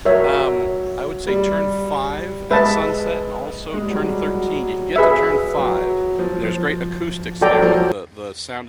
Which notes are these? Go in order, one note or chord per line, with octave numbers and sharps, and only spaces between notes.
F#3 A#4 C#5 E5
G3
G#3 B4 E5 A5
G#3
G3
F#3
G3
F#3
G#4 B4 E5
F#3
F3
F3
F#3 F#4 A4 D5 G5 A#5
F3